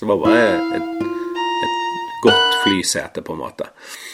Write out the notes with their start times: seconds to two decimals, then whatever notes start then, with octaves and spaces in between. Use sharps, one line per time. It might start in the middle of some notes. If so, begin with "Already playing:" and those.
0.25 E4 F5
1.00 F4
1.35 A#5
2.27 A#4 E5 F#5 B5 F#6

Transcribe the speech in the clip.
Det var bare et, et godt flysete, på en måte.